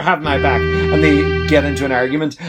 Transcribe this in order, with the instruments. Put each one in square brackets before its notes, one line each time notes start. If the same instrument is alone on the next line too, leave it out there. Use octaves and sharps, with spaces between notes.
[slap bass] E2 D#3 [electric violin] G4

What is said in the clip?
have my back," and they get into an argument,